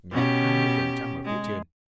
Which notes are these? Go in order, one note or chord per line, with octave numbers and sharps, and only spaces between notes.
B2 C#4 G4
G#3